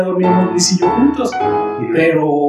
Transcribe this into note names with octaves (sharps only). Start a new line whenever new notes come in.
A1 A2 F#3 A4 A5
D#2 C#3 F#3 A4 A5
F#5
G#1 G#2 E3 G#4 G#5
D#3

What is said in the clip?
dormíamos Luis y yo juntos. Pero